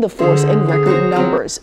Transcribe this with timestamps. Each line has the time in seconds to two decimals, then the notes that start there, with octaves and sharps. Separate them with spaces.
0.19 D3 G#4 C5
0.69 G#4
0.86 F#4 C5 C#5 A#5
1.12 F#3 C4 A#4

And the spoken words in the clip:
the force in record numbers.